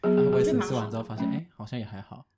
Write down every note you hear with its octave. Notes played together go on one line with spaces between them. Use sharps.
F#3 B3 G#4
G#4
G#4
F#3 A3 C#4